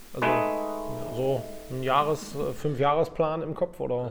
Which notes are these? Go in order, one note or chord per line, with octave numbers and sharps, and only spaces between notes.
G#3 A3 D#4 G#4 B4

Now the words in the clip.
Also ja. so ein Jahres-, äh, Fünf-Jahresplan im Kopf, oder?